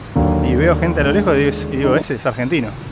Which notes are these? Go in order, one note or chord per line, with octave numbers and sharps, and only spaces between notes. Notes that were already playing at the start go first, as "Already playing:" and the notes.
D#2 D3 F#3 A#3
D#2 D3 G#3
D4
D3 F#3 D#4